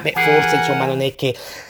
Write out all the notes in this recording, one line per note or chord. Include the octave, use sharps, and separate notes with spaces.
E3 G4 G#4 A#4 F#5 G#5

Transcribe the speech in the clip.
Beh, forse insomma non è che